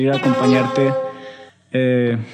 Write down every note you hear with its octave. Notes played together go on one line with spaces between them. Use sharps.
F#4
C4
C4
G#4
C4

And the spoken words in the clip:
ir a acompañarte eh,